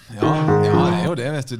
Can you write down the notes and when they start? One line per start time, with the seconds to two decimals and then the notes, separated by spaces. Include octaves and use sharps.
0.22 D#3
0.48 G#2
0.73 F3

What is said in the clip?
Ja, ja, det er jo det, vet du.